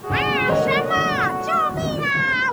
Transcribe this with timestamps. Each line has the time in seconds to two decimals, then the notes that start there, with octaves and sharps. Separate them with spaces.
0.03 F#4 G#4
0.47 D3 A#4 C#5 D#5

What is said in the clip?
啊，什么？救命啊！